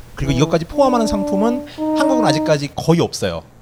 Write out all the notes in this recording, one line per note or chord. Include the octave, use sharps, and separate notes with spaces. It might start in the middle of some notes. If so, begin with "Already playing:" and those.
E3
D4
D#4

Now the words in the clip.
그리고 이것까지 포함하는 상품은 한국은 아직까지 거의 없어요.